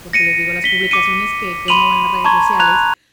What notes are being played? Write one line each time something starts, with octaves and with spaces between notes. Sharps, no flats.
A#6 C#7 D#7
B6 G7
D6 C#7 D#7
B5 C6 D#7 F7 F#7
A5 A#5 C6 C#6 G#6
A#5 F#6 G#6 F7